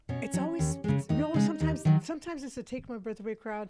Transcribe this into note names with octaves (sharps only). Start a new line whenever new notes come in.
B2 C#4
F#3
D#2
C#3 G#3
D#2 D#4
C#3 G#3
D#2
D#3 F#3